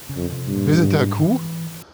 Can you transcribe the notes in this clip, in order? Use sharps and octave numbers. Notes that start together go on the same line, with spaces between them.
C#3
F2
C3
G2
A#2
G#2
E3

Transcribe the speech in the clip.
Visitor Q,